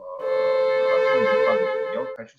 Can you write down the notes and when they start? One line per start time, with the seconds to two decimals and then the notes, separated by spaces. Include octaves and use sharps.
0.23 A4 C5